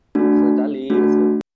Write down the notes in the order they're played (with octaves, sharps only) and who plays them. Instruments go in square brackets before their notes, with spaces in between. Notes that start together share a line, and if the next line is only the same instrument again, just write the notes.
[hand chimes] A3 D4 F#4
A3 D4 F#4